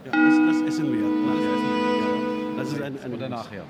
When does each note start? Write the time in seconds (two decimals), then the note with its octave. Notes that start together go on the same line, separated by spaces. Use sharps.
0.13 B3 D#4
0.89 A3 B3 B4